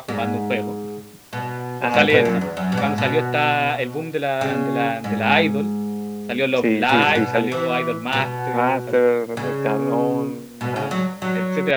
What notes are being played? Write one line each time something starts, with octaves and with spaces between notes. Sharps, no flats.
G#2
B2
G#2
B2
F#2
E2
F#2
B2
G#2
B2
C#3
G#2
B2
G#2
B2
E3
B2
C#3
B2
C#3
F#3
F#3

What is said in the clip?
jugando un juego. Ah, sale, cuando salió está el boom de la, de la, de la Idol, salió Love Sí, Live, sí, salió Idol Master, Master, Canon, ah, etcétera,